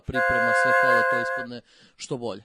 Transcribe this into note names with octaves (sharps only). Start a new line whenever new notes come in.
C5 F5 F#6 G#6